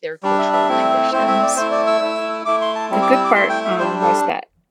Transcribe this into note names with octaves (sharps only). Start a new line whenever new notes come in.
G3 D4
E5
E5
A3 C4 E4
A3 C4 E4 C5
E5
D5
A3 E4 C5
D5
E6
A3 E4
A3 E4 D6
C6
A5
G3 C4 E4
D6
E6
D6
A3 E4 C6
G5
E5
G3 D4 C5
A4